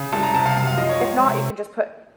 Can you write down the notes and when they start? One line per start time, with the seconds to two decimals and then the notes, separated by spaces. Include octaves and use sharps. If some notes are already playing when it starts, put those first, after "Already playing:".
Already playing: C#3
0.12 C2 A5
0.23 A#5
0.34 C3 A5
0.46 F5
0.57 F#2 F5
0.67 F5
0.78 F3 D#5
0.89 C#5
1.00 C#2
1.22 C3